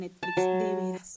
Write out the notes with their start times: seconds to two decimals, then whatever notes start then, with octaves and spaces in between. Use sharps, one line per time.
0.23 A5
0.37 F#3